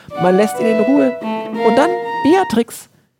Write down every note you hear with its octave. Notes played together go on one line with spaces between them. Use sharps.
D5 F#5
B4 E5
A3
A#4 F5
A#5